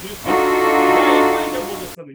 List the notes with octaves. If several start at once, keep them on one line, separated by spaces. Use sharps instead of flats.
D4 D#4 F4 F#4 A4